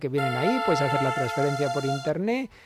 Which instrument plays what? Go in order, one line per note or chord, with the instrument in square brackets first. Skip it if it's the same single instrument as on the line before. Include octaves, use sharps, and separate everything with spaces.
[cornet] A4 [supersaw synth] F5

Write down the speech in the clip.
que vienen ahí, puedes hacer la transferencia por internet.